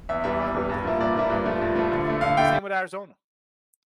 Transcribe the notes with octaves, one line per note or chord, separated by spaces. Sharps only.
E2 E5
E3 G3 E5
E2
E3 G3
G2
F3 A#3 E4
G2 D5
F3 A#3 E4
G2
F3 A3
G2
F3 A3
D3
A3 E4
D3 F5
A3 E4 G5